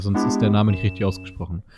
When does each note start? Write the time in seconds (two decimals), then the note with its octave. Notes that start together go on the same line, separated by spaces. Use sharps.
0.14 G#3 B3 D4 E4 G4
0.69 F#2 E7